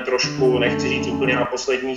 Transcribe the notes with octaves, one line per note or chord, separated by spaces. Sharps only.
D3
D3
F#2
A3
F#2
F#2
F#2
D3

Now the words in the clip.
trošku, nechci říct úplně na poslední